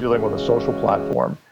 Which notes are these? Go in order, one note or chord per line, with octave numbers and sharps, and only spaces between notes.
C#3 E3 G#3 C#4 F#4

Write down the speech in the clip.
dealing with a social platform.